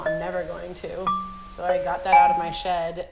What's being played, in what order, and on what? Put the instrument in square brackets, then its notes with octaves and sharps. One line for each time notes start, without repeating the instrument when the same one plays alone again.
[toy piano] D#5
D6
C#5
G#5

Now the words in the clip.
I'm never going to. So I got that out of my shed,